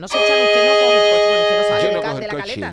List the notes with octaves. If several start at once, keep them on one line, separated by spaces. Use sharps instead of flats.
G#4 D#5